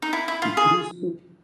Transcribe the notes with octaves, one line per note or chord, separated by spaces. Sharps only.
D#4
E4
E4
F4
G#4